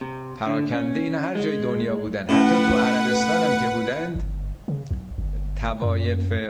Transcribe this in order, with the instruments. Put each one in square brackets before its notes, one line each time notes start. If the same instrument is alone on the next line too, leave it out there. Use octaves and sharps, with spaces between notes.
[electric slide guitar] C3
D3
C#4
G#3
[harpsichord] A2 [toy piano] C#4 G4 A5 [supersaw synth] B4 F#5
[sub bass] G1
C#3
B1
G1
F#2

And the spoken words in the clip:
پراکنده این هر جای دنیا بودن. حتی تو عربستان هم که بودند توایف